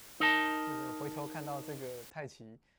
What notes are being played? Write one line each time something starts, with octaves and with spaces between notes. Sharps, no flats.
D#4 A#4 A5